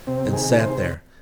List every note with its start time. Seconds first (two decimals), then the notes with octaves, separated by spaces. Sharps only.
0.07 C3 C4
0.27 D#3
0.33 G#4
0.46 C3
0.60 C5
0.67 C3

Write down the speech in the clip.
and sat there